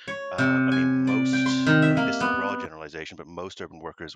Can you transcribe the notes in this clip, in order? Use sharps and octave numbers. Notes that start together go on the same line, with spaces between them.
C#5
C3
G#5
D5
G5
C6
D#3
E5
A#3
B3